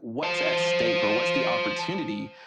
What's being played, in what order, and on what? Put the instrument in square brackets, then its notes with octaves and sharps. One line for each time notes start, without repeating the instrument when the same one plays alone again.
[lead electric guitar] C5 A5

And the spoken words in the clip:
what's at stake or what's the opportunity